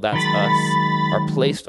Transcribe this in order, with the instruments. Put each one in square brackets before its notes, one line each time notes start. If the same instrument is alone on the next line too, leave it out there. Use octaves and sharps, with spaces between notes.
[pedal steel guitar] D#3 F#3 G#3 [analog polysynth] B5 A6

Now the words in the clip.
that's us, are placed